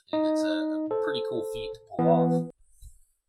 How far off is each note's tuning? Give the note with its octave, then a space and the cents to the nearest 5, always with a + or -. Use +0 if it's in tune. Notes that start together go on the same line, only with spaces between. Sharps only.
D#4 +0 D#5 +0
A4 -5 C5 +0
E3 +25 B3 +0